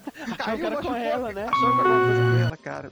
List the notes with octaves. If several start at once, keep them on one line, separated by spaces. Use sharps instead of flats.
B2 C4 C#6
A#2 F#4 F#6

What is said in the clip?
Achava que era machucou, com ela, né? Achava que era alguma coisa com ela, cara.